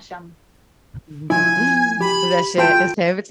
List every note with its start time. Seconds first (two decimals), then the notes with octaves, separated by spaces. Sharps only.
1.30 F3 E4 G#5
2.01 G4 B5
2.58 F4 A4 G5 A5